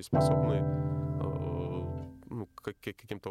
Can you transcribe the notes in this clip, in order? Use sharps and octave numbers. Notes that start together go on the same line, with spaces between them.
F1 D3 B4 E5 G5